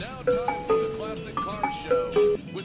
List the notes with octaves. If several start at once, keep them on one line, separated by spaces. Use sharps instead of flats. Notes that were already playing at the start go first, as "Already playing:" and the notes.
B4
G#5
A4
D6
G#5
B4
G#4